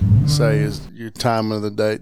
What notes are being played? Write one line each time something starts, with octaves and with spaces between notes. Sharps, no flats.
F#2
G#2
C3
D3